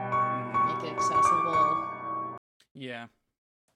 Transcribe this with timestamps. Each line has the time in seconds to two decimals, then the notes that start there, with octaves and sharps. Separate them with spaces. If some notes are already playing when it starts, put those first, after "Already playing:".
Already playing: B2 G3 G5
0.12 C#6
0.54 C#6
0.98 C#6
1.15 C#6
1.25 D6
1.53 C#6